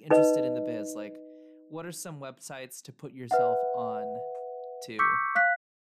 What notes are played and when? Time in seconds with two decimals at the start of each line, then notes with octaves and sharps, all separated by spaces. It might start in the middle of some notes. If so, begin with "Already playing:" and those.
0.10 D#4 B4 D#5
3.31 B4 E5 F#5
4.99 C#6 D6 E6 G6 B6 C#7
5.35 F5 F#6 B6